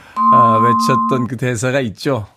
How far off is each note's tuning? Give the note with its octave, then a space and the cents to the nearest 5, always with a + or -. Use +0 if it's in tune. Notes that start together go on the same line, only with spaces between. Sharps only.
A#3 -45 C6 +0 D#6 +15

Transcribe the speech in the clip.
아, 외쳤던 그 대사가 있죠.